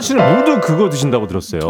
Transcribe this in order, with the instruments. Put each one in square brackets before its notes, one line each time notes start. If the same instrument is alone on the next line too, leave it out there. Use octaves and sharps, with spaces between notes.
[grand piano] B4 C5 D5 E5 F5 A5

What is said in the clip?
씨는 물도 그거 드신다고 들었어요.